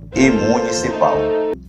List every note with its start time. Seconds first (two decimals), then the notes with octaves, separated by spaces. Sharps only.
0.13 A#3 F4 A4 C5
0.89 A3 D#4 A4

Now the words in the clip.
e municipal.